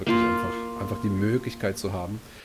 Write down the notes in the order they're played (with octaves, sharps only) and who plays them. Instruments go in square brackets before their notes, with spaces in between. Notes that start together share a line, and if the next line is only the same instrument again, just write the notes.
[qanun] A#3 F4